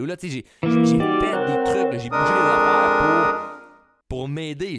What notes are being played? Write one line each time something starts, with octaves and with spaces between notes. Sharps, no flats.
E3 A#3
G3 D#4 F#4 G4 D5
C4 A#4 C#5 F#5
F2 G#3 D4 A#4 D#6